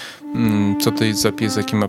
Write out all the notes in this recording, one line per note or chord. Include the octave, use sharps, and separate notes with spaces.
D4
C4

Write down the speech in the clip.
mm, co to jest za pies, jakie ma